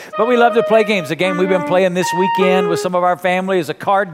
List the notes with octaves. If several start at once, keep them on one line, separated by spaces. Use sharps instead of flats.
D#5
D#5
D4
A#5
G#4